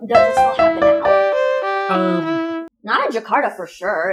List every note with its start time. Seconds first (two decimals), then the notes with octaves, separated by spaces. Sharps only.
0.15 C5 E5
0.37 G5
0.59 E4 E5
0.82 D5
1.05 G4 D5
1.35 C5
1.64 G4
1.95 E4
2.25 E4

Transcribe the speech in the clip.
does it still happen now? Um, Not in Jakarta for sure.